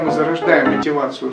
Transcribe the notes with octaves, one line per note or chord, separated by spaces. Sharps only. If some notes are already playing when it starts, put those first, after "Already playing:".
A#3 B3 D4 F4
F5
D4 G#4
B4
G#2 D#4 G#4 F#5 E6 A6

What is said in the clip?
мы зарождаем мотивацию